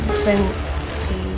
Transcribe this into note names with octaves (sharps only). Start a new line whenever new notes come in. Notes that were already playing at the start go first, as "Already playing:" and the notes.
G#4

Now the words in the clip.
20,